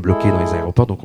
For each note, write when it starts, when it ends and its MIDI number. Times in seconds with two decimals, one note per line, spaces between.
0.08 0.64 56
0.08 0.64 64
0.08 0.64 68
0.08 0.64 69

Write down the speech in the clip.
bloqués dans les aéroports, donc